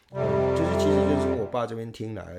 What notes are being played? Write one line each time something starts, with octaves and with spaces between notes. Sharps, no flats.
F2 C3 G3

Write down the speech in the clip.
呃，就是其实就是从我爸这边听来的。